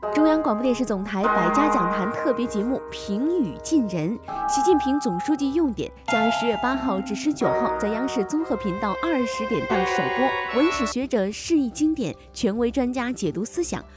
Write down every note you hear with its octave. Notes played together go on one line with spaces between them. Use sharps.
G#3 C5
D#3 G#3 A#4 D#5
G4 G#4 E5 G5
E5 F5 G#5 A5
C4
F#3 D#4 A#4 D#6
C5
F#4 G4 B4 C#5 A#5
D4 E5 C#6 E6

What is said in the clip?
中央广播电视总台百家讲坛特别节目《平语近人》，习近平总书记用典将于十月八号至十九号在央视综合频道二十点档首播。文史学者释义经典，权威专家解读思想，